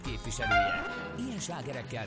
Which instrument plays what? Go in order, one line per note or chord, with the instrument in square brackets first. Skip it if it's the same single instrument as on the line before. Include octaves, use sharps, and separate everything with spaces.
[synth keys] G5
F5
F#6
F6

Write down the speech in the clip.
képviselője. Ilyen slágerekkel,